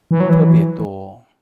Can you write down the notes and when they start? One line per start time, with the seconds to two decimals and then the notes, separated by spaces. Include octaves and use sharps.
0.11 E3
0.20 F#3
0.29 E3